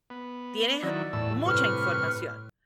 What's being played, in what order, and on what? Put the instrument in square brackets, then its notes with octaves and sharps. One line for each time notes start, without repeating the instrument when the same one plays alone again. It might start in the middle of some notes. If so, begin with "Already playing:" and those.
[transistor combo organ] B3
[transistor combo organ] D#3 F#3 E4 [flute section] D5
[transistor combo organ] E2 A3 E6 [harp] A2
[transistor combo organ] G2 C3 C#6 [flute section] B4 F6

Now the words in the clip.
Tienes mucha información